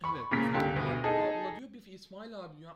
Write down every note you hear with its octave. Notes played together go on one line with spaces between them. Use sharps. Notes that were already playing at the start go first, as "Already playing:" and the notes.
B5 C#6
A#2 C#3 A#4 B6
C#2 D3 G4
D2 B2
D#4 G#4 A4